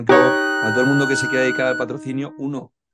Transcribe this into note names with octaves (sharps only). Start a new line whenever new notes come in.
D#4 G4 C#5 F#6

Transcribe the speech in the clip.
al cabo, para todo el mundo que se quiera dedicar al patrocinio, uno,